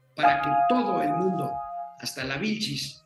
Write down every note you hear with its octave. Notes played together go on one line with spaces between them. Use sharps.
F5 G#5 D#6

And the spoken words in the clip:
para que todo el mundo, hasta la bichis,